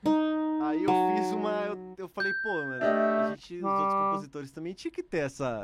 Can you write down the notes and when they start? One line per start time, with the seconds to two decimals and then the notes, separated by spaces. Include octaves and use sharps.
0.06 D#4
0.88 F#3
2.20 G6
2.81 A3 D4 G4 D#5 E5
3.62 G3